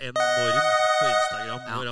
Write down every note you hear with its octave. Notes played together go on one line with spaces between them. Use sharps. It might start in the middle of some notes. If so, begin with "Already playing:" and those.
D#5 F#5